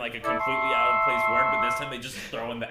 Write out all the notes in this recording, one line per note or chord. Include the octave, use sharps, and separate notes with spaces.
E4 A4 D5
E5 A5 C6 C#6 E6